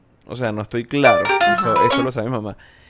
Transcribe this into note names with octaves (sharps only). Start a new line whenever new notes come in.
D5
G4 A#4
F4
E6
B4
C#4 C#5